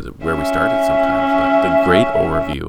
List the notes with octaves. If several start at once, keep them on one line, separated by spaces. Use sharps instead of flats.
C#4 E5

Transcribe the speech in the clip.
the, where we started sometimes but the great overview